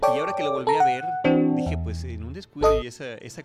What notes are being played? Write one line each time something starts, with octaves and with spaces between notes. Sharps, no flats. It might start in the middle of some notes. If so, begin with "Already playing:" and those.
A4 C#5 D5 G5 D6
A4 A#5
F#5
E3 C4 D4 F#4
E2
G#1 A4 D#5 D#6